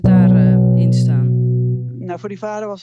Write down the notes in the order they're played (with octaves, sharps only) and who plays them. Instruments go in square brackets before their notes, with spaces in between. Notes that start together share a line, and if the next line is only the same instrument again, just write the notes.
[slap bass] B2 F#3